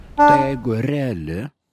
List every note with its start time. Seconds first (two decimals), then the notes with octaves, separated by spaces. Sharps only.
0.18 D4